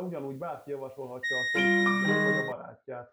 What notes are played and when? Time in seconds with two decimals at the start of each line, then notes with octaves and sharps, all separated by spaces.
1.23 A#6
1.55 G3 F4 D7 G7
1.86 D6
2.05 D#3 G#3